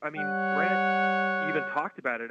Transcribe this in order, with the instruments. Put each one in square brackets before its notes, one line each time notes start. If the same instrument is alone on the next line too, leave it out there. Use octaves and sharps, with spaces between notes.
[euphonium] G3 [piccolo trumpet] C#5 [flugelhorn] F#5 [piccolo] F#6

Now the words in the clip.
I mean, Brent even talked about it.